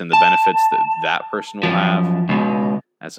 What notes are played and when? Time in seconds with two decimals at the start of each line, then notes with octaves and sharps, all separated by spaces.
0.13 A5
1.63 F#2 F3
2.29 C#2 B2